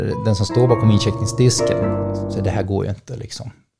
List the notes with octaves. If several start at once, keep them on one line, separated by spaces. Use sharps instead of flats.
B4
E4 C5 A#5
C#2 B2 C#5 A#5 C#6 D6
A#2
C4 D4 F4 A#4 D5 E5
G1 A#3 E6 B6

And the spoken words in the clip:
den som står bakom incheckningsdisken, liksom, säger det här går ju inte liksom.